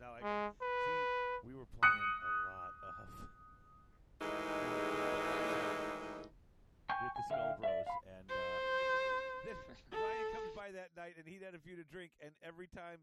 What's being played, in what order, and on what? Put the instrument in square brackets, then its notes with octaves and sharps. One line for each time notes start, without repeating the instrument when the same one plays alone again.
[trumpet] G#3
B4
[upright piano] D#6 F#6 C#7
[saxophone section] D#2 A2 E3 G#3 D#4 G#4
[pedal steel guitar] G5 G#5 C#6 G6
G#5
D3 E5 F5 G5 F6
D5 E5
F5 B5
[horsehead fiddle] C5
A4